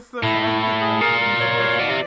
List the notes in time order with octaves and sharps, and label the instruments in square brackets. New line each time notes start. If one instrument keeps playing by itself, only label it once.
[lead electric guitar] A2 [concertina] E4
[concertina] E4
E4
G#4
[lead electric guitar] A#2 [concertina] A#4
[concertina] A#4
C#5
F5
[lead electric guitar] B2 [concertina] D5
[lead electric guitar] C3